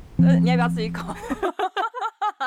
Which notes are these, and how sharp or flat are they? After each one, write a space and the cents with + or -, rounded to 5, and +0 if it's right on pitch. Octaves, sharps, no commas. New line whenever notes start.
F3 -35 C4 +0